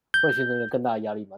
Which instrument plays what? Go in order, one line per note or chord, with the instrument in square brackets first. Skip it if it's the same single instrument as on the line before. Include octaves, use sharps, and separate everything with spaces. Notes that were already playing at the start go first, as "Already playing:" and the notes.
[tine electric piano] G6